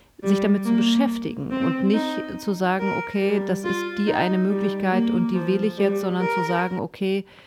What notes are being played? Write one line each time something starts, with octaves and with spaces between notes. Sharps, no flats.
G3
A#3
C4
D#4
A#4
G3
F4
D#4
G3
A#3
F3
G3
A#4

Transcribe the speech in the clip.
sich damit zu beschäftigen und nicht zu sagen, okay, das ist die eine Möglichkeit und die wähle ich jetzt, sondern zu sagen, okay,